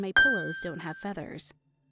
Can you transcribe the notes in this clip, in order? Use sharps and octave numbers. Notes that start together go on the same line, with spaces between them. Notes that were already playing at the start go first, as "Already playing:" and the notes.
G6